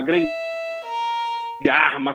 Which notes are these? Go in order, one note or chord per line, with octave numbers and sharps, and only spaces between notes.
E5
A#4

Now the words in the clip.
grande arma